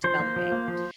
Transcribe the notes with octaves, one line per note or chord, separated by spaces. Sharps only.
F3 C5
A#3
F3
A#3
F3